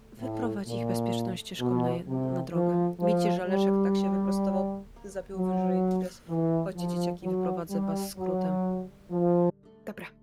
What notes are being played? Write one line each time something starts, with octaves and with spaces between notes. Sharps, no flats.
A2
A#2
B2
C3
F3
F3
G3
F#3
E3
F3
F#3
G3
F#3
F3